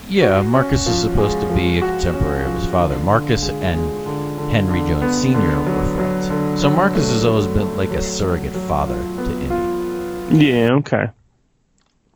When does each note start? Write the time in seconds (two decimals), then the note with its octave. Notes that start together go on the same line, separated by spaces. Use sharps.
0.22 F#4
0.54 C#4
0.86 F3
1.18 G#3
1.50 F3
1.82 F#4
2.13 C#4
2.45 F3
2.77 D3
3.10 D3
3.42 G#3
3.74 G#3
4.06 D3
4.38 D3
4.70 D3
5.02 B3
5.34 D3
5.66 F#3
5.99 F#3
6.30 D3
6.62 F#3
6.95 A3
7.27 F#3
7.59 A3
7.91 F#3
8.23 F#3
8.54 F#3
8.87 F4
9.18 B3
9.50 F4